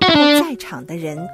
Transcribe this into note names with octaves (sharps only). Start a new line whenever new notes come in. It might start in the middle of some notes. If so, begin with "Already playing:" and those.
F#4
E4
D4